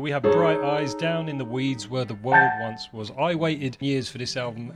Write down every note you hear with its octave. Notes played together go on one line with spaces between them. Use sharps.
D#4 G#4 A4 C#5
F#5 A5 G6 A6